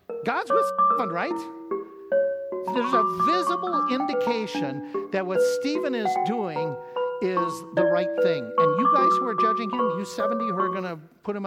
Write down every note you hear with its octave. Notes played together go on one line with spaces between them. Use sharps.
A#4
C#5 D6
D6
A#4 E6
E4
G4
C#5
F#4
A#5
B5
C#6
F#4 D6
D6
C#5
C#6
E6
D4 D6
G5
B4
A#5
D4
G4
B4
F#4
F#5
F#4 G5
B4 A#5
B4 B5
E4 C#6
E4 D5
B4
B4 C#6
C#6
D6
F#4 D6
E6
F#4 D6
B5
B4 C#6
C#5 D6
D6
F#4 C#6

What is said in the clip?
God's with Stephen, right? There's a visible indication that what Stephen is doing is the right thing. And you guys who are judging him, you 70 who are going to put him